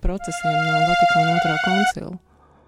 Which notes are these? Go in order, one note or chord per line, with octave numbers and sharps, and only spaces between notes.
F5
F#5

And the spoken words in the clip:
procesiem no Vatikāna otrā koncila.